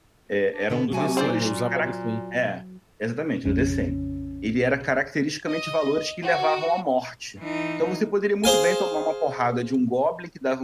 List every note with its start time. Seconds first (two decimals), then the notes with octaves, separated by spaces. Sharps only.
0.52 D4
0.70 B2 D3 B3
0.92 F#3 A3 F#4 G#5
1.17 A#2 C4 C5 D5
3.45 A#1 F2 C#3 C#4
5.49 D#5
6.23 F#4
7.39 E3 D#4
8.44 G#4 C5 F5 G#5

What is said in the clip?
É, eram no valores. D100, usava carac... D100. É, exatamente, no D100. Ele era caracteristicamente valores que levavam à morte. Então você poderia muito bem tomar uma porrada de um Goblin que dava